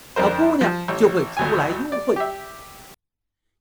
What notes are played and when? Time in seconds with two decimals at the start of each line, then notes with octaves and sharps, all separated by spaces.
0.16 F2 D3 A#4 C5
0.61 F3
0.88 A1
1.37 G#1 D2 G#5
1.92 D5
2.16 G4 E5